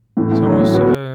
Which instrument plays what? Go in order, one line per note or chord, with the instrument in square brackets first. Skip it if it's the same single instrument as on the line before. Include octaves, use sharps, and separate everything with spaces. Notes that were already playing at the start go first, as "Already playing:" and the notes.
[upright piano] A2 [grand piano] E3
[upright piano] A2
[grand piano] F#3 [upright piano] D4
[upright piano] A2
[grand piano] B3 [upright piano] F#4